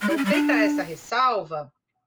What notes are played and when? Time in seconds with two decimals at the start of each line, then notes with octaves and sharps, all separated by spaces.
0.02 G#3
0.10 E4
0.17 C#4
0.25 G3
0.33 D4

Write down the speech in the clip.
Então, feita essa ressalva,